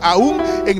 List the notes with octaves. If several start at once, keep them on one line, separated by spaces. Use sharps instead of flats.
G4
F#4
E4
F#4